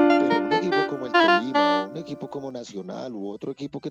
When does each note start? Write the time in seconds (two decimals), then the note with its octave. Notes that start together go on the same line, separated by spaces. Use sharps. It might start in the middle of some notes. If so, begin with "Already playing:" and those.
Already playing: D4 F4
0.10 F5
0.30 A#4
0.51 A4
0.72 G4
1.14 F4
1.21 E4
1.28 F4
1.55 D4